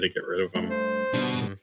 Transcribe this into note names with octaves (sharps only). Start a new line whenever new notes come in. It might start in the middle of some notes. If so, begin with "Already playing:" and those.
G2 A3
C5
D2 B2 G3 D4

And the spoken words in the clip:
to get rid of them, Mhm.